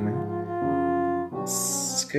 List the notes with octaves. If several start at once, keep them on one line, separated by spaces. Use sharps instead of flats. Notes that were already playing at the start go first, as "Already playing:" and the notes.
Already playing: G#2 F3 G#3
F4
F4
F4
F#2 C#3 F3
B2 F#3 B3 D4 F#4 G4
F#4
C#4
C4